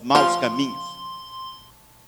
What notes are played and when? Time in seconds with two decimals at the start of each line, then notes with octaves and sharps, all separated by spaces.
0.15 F3 F4 C6